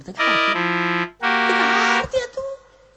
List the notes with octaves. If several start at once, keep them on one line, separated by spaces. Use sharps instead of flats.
E4 A#4 D5 D#5
F3 E4
A#3 F#4 G4 A#4